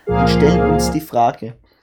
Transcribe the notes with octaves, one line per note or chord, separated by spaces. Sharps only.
C#2 A#2 F3 A#3 G#4 F5